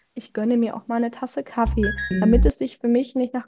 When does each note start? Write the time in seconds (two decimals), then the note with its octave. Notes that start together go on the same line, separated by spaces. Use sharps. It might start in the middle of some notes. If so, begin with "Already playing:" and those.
1.66 C2
1.83 G#6
1.98 A#6
2.11 F#3
2.33 A1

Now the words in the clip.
ich gönne mir auch mal eine Tasse Kaffee, damit es sich für mich nicht nach